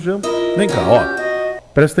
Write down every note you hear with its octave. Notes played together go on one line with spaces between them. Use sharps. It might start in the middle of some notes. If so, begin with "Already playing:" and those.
E4 F4 A#4 D#5
C#4 F#4 G4
G6
F#4 D#5